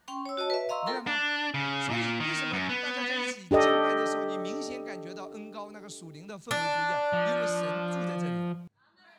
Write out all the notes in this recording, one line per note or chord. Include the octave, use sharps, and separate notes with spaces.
C#4 G5 C6 C#6
C#5 E6
F#4 C#5 D#5 A5
B4 E5
D#5 F5 A#5 C6 C#6 E6
F4 A4 A#4 G5 A#5
D4
C#3
A#2
D#3
F#2
B3
D4 G4 A4 D#5
D4
F3